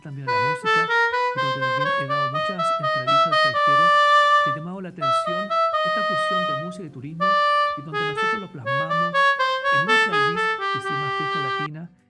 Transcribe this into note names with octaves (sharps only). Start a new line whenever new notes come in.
B4
A4
A#4
B4
C5
C5
C5
C#5
D5
D#5
E5
D#5
E5
D#5
D5
E5
D#5
E5
D#5
D5
G#4
A4
C#5
D5
C#5
C5
C#5
A4
G#4
A4
G4
G4